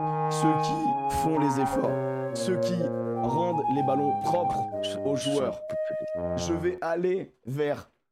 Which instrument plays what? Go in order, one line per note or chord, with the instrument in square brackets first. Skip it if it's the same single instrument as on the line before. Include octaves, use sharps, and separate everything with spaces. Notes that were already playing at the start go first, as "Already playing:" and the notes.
Already playing: [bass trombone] D#3 [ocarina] G#5
[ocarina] G#5
[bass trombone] C#3
[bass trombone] C#3 [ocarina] A#5
[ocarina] G5
C5
[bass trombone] C3 [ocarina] C#5
[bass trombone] A#2
[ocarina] C5
C5
A#4
G5
A#5
G#5
G#5
[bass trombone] G#2 [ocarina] G5
[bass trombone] G#2
[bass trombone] G2 [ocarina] D#5
[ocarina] D#5
[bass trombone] F2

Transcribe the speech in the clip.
Ceux qui font les efforts. Ceux qui rendent les ballons propres Je- aux joueurs. je vais aller vers